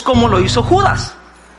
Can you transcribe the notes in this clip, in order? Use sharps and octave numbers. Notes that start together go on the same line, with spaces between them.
D#1 G2 B2